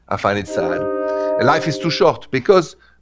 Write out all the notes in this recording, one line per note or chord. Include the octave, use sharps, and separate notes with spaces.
D4 D#4 G4 C5